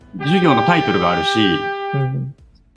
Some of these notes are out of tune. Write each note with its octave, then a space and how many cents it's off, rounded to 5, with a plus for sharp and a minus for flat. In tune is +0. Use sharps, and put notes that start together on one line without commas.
G4 +20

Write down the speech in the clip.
授業のタイトルがあるし、うん。